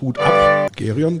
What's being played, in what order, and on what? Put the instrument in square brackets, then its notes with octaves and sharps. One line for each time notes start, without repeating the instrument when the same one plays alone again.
[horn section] G2 D3 G3 B3 D5